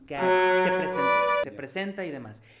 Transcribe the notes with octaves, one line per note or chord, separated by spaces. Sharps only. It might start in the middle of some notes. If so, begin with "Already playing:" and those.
F#3
B4 D5